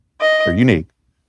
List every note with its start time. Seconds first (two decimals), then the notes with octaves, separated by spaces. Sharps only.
0.21 D#5